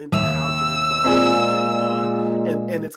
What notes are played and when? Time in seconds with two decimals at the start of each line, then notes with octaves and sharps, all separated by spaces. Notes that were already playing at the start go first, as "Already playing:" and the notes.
0.12 D#2 E5 E6 F7
1.04 A#2 G#3 C4 F4 G#4 C5 D5 G#5